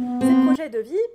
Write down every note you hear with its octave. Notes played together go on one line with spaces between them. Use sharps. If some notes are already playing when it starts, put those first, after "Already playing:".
Already playing: B3
C4